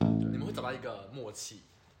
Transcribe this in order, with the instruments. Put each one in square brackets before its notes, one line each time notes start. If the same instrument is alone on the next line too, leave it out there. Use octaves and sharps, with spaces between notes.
[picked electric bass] A1